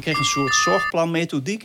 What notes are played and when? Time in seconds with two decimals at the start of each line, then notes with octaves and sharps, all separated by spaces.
0.11 D6 C7
0.48 D#6 A6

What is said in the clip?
kreeg een soort zorgplanmethodiek.